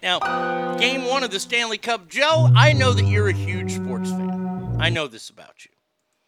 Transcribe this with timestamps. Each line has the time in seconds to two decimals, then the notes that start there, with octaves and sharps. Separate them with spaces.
0.21 F3 B3 G5 D#6 F#6
2.30 B2
2.69 G2
3.47 F#3
4.62 A#1